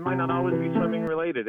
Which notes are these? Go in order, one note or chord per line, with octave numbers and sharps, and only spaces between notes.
C3
C3
E3
A3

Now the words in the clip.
might not always be swimming related.